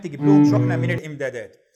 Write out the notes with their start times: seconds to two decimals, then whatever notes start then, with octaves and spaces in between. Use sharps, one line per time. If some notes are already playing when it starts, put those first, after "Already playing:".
0.20 D3
0.49 B2